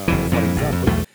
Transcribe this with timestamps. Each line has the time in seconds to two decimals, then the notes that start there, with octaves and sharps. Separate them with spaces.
0.08 F#1 F2 E3
0.32 F2 A#2 E3
0.56 A#1 A2
0.72 F2
0.86 B1 E2 A3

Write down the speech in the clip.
ஃபார் எக்ஸாம்பிள்